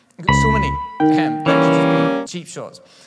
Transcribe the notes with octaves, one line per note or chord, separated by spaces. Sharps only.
C#2 B5
D#3 G5
E3 G3 A#3 C#4